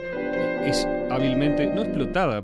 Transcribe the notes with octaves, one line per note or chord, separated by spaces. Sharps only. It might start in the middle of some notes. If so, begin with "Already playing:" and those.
Already playing: F3 C5
B3 D4 G4 B4
F3 C5
B3 D4 G4
F3
B3 D4 G4
F3 D#5
B3 D4 G4
G2
F3 B3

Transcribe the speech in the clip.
e- es hábilmente, no explotada,